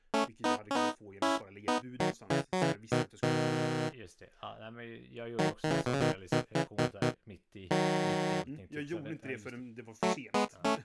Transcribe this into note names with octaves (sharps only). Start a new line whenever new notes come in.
A3 C#4
B3 D#4
C#4
B3 D#4
C#4 E4
B3 D#4
D#3 F#3
C#3 E3
F#3
C#3 E3
B2 D#3
B2 D#3
D#3 F#3
D#3
C#3 E3
B2
C#3
B2 D#3
B2 D#3
C#3 E3
B2 D#3
B2 D#3
D#3 F#3
F#3 A3
G#3 B3
A3 C#4